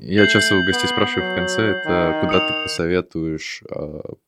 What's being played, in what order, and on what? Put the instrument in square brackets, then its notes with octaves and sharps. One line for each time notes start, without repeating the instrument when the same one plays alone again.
[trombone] A3 [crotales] G6 C7 F#7
[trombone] B3
F#3
D#3
[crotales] D#6 C#7 F7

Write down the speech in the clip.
Я часто у гостей спрашиваю в конце, это куда ты посоветуешь э,